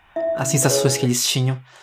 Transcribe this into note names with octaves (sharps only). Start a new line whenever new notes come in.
E4 E5
C#3
B4
G#4 C#5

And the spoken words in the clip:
as sensações que eles tinham,